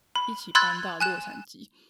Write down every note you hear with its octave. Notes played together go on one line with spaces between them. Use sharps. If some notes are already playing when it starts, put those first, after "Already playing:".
B5
B5 C6 E6 F#6 G#6 A6
G#5 F#6 E7